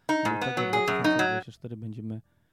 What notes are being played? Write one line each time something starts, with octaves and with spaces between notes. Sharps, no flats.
D#4
G#2
B3
F#3
G#4
F#2
D#4
F#3